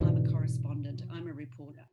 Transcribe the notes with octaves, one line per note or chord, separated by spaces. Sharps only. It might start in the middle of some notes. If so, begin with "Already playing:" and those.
G#2 B2 D3 E3